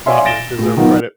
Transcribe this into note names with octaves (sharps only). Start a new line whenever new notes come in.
C#5 D5 E5 F5 G#5 C6
A6 A#6 D7 E7 G7
A2 F4 G#4
D#3 F#3 B3 D#4 F4 F#4